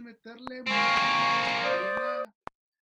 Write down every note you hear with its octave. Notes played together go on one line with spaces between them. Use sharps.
A#3 C4 G#5 C#6
C5 D5 D#6